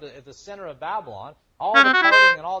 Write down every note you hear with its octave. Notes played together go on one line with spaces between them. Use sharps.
C#4
C4
F#4
E4
C5